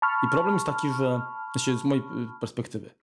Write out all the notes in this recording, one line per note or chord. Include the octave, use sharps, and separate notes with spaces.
A5 B5 C#6 F6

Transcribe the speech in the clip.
I problem jest taki, że znaczy z mojej y, perspektywy,